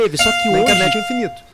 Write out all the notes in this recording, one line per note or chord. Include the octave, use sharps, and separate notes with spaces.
F5
F5